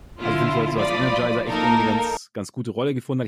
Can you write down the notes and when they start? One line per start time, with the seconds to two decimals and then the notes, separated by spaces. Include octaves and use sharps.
0.18 B2 D3 E4 F4
0.76 F3 A3 F4 D5 B5 D#6
1.48 A#3 D#4 A4 A#4